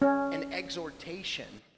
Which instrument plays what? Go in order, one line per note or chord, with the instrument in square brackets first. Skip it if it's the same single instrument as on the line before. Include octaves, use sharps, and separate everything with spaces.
[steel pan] C#4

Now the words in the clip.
an exhortation